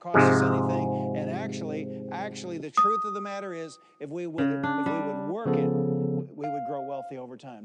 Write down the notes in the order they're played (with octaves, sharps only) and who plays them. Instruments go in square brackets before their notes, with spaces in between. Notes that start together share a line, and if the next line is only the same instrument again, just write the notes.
[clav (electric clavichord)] G#2 C3 F3 G#3
[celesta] D#6
[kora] C#3
D4
G3
[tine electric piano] C#3 F3 B3 A4
F5